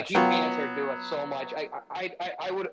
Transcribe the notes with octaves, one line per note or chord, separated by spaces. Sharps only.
F#3 B3 F4 F#4 G5